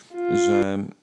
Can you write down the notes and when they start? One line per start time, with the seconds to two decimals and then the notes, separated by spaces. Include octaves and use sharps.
0.15 F4